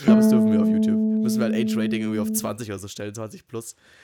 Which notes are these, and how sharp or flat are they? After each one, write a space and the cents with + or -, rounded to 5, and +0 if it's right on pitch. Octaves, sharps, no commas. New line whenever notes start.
A3 -20